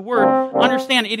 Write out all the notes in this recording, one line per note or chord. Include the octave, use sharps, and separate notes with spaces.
D2 D3 G3 A#3 C4
D2 D3 G3 A#3 C4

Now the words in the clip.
word, understand it